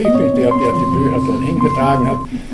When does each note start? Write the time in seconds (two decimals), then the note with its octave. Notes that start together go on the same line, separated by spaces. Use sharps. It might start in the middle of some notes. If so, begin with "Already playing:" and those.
0.05 D#5
0.15 G#2 F3 C4 C#5
0.51 C6
0.87 F2 C#3 F3 C4
1.61 F2 C#3 F3 C6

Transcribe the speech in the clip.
Ich bin der, der die Bücher dort hingetragen hat,